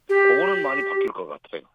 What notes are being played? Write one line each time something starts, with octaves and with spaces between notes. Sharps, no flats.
G4